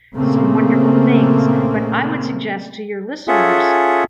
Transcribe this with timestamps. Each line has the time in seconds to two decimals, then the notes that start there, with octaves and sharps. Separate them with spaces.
0.15 A#2 C#3 A3 A#3 C4
3.28 C#4 F4 G#4 A4 E5 F#5